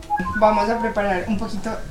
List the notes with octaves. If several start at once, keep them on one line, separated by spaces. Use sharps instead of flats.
G#5
G#6
C6
F#6
A#5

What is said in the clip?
Vamos a preparar un poquito